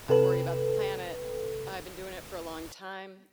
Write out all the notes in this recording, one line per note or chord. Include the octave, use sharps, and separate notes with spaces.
C3 A4 B4